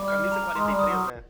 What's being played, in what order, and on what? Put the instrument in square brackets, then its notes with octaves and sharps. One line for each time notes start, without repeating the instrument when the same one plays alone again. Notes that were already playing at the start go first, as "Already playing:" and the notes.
Already playing: [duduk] G3 [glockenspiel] D6
[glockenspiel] F6
A#5
[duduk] G#3 [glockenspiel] C6
[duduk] G3
[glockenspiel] D#6
[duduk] F#3